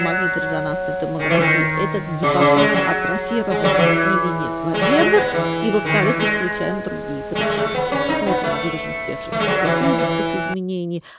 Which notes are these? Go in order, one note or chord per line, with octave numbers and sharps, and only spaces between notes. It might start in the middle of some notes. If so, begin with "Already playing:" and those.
Already playing: F#3
D#3
E3
D#3
C#3
C#3
G#3
F#3
G#3
F#3
E3
G#3
F#3
G#3
B3
E3
D#3
E3
G#3
G#3
A3
G#3
A3
B3
C#4
D#4
B3
A3
A3
G#3
F#3
E3
E3
E3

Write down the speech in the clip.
магнитно-резонансной томографии этот гиппокамп, атрофирован он или нет. Во-первых, и, во-вторых, исключаем другие причины. Смотрим выраженность тех же там сосудистых изменений,